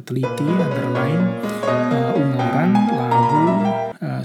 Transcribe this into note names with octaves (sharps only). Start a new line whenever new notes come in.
A#2 B4
G#3
B4
C#4
A#2 C#5
A#2
G#3
C#5
B2 D#5
A#3
C#4
B2 G5
B2
G#5
A#3
A#2 A#5
B5
A#5
G3
E5
A#3
G5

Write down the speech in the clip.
teliti, antara lain uh, Ungaran, Lawu, uh,